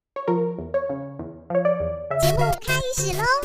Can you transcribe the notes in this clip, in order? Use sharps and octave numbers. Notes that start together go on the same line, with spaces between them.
C#5
F3 A#4
E2
C#5
C#3
E2
F3 C#5
D5
E2
C#3 E5
F5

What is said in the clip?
节目开始喽